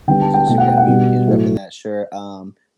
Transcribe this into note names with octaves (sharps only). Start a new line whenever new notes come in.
D3 G3 B3 G5
A5
G5
B2 A3 G5
F#5
G5
F#5
B2 G3 B3
A2 F#3 A3